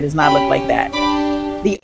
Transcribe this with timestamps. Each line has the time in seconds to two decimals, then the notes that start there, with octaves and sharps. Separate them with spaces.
0.21 C#4 G4 G5 B5
0.92 D4 G4 B5 D6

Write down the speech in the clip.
does not look like that. The